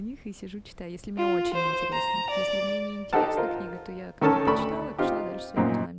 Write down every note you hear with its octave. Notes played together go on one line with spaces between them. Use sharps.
F4
C5
A#5
D5
D#4 G4 A4 C5 F#5 A5
F4 A#4 C5
D#3 C#4 A4 A#4 A5 E6
D2 A4 D5 B5 C#6
C4 D#4 F4 G4
F#2 A#2 C4 D#4